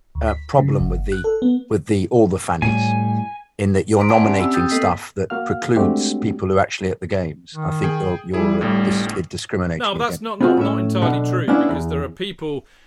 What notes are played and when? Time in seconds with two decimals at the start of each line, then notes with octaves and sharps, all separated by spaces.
0.15 D2
0.28 B6
0.58 C#3
0.80 G1
1.12 F#6
1.24 A4
1.42 B3
2.62 A2 G3 G#5
3.97 C5 A#5 C6 B6 D7
4.09 D5 E5 F#5 G#5 A5
4.25 C#4 G4
4.39 C4 B5 E6
4.53 G5 D#6 G6 A6
4.71 A#3 B3 A4 D#5 B6 C7
5.30 A#3 F#4 F5 F6
5.76 G#3 A3 C4 D4 F#4 G4
7.55 D#3
7.84 G#4 G5
8.33 G3 E4 G#4
8.61 G1 A2 G3
10.41 B3 C4 F4 F#4 G#4
10.57 A2 C#4 E5
11.02 B2 D3 F#3 F#5
11.48 A#3 B3 C#4 D4 E4
11.69 E2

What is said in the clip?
uh, problem with the with the all the fannies, in that you're nominating stuff that precludes people who are actually at the games. I think you're you're uh, dis- discriminating. no, that's not, not not entirely true because there are people